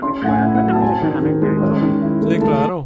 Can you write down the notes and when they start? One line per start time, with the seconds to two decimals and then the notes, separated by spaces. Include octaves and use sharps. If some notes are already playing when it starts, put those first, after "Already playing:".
0.02 C#4 C6
0.22 A2 F#5
0.29 G#5
0.42 E4
0.55 F#5
0.62 F#3
0.73 A5
0.82 C4 G#5
1.02 D#3
1.22 D#3
1.42 G#3
1.62 C#4
1.82 D#3
2.01 E4
2.22 A3
2.41 A3 A5